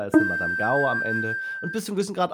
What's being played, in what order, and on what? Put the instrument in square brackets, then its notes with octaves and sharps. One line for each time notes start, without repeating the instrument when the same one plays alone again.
[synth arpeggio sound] D#4 E4 [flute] G6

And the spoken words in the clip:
als 'ne Madame Gao am Ende und bis zum gewissen Grad